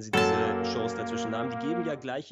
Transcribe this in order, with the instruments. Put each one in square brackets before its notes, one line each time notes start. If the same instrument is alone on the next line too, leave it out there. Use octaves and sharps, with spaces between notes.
[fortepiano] F#2 [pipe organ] A#3 [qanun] A4 A5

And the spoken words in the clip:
sie diese Shows dazwischen haben. Die geben ja gleich